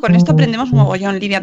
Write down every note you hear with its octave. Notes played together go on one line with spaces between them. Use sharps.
F3
D#3
C#3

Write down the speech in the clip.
Con esto aprendemos mogollón, Lidia.